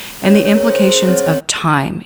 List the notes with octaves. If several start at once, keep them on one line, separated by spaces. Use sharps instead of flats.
C#4 C#5
C#5
G#4 C#5
A#4
C#4 C5
G#4
C4 C#5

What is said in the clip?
and the implications of time.